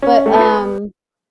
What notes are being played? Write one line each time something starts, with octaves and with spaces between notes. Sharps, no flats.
C#4
A3
B3